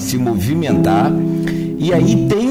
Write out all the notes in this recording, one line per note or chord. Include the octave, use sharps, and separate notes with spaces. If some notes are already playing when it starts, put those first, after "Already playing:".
Already playing: G2 G3 C4
E3 G3 C4 E4 G#4
C#2 C3 F3 C4 E4